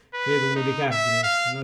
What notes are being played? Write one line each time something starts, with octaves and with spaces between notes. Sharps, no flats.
B4
D#4
E5
F5